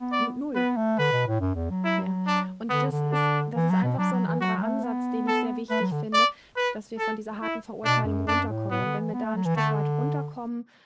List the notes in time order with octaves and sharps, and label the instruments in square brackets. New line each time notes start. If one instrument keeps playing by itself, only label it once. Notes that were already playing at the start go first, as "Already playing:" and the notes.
Already playing: [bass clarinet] B3
[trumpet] D5
[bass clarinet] B3 [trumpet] B4
[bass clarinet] A3
[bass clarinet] D3 [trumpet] B4
[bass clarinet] B2
A2
F#2
E2
F#3
[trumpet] E4
D4
[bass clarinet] D3 [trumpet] B3
[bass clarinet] D3
[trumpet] D4
[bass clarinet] E3
F#3
B2
[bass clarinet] F#3 [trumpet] D4
[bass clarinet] F#3
E3
[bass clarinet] F#3 [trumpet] F#4
[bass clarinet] F#3
A3
B3
[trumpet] A4
[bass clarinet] A3 [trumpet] B4
[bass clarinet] F#3
D3
[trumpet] D5
B4
A4
E4
[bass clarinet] B2 [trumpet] D4
[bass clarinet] F#2
[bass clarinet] F#2 [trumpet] D4
[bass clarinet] A2
[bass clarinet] A2 [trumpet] B3
[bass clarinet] B2
D3
E3
B3
A3
F#3
E3
[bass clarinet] D3 [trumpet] A3